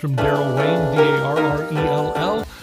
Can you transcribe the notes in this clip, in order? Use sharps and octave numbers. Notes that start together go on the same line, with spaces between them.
C#3 E3 A3 D4
C#3 E3 A3 D4
A#3 D#4 G4 A#4
A#3 D#4 G4 A#4
D3 G3 B3 D4
D3 G3 B3 D4